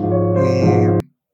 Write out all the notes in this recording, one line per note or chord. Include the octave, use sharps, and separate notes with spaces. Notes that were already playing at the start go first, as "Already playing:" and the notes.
Already playing: G#1 G#2 F3
C#5
C5
G#1 G#2 F3